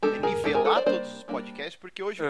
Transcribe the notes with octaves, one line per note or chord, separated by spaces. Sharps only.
G#3 B3 D4 G4 A4
G#4 A#4
G#3 B3 D4 G4 A4
G#4 A#4
A4 B4
C5 D5
G3 A#3 D4 C5 D5
G3 A#3 D4